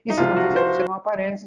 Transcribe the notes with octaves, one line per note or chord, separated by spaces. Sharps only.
D#4
C2 C3 F3 F4
F#4
C5